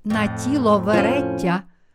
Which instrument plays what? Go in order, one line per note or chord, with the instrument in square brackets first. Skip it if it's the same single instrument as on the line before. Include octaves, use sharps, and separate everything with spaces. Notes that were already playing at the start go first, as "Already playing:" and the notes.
[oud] F2 A2
[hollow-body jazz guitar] F3 C#4